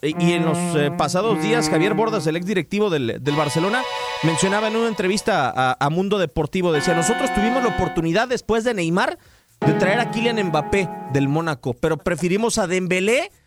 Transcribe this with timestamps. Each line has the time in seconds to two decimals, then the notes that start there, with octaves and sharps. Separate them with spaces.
0.14 F3
1.27 D#3
3.28 B4 C#5 D#5 F#5 A5 B5
6.75 F#3 C4 F4 F#5
9.62 D3 E3 F#3 G#3 A3 G#4 G#5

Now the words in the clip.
Y en los eh, pasados días, Javier Bordas, el ex directivo del, del Barcelona, mencionaba en una entrevista a, a, Mundo Deportivo, decía, nosotros tuvimos la oportunidad después de Neymar de traer a Kylian Mbappé del Mónaco, pero preferimos a Dembélé.